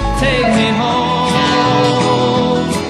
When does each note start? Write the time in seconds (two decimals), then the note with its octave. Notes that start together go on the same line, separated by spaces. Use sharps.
0.01 G1 G#5
0.44 A3 E5 F5
1.35 D3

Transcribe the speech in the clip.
take me home